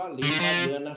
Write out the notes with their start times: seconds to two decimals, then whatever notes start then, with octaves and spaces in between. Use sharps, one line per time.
0.22 D3
0.30 D#3
0.40 F3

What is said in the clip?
a lei Mariana